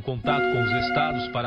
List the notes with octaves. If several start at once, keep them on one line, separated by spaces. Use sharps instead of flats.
B3 F#4 F5